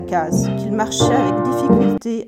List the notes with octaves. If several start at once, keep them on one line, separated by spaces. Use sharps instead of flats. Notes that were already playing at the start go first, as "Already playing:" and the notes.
Already playing: F2 F3
C3 G3 A#3
A#2 A#3 D4 F4
D3 G3 A#3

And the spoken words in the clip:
case, qu'il marchait avec difficulté